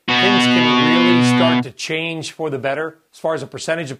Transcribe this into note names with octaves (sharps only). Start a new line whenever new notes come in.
B2 F#4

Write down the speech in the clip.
things can really start to change for the better as far as a percentage of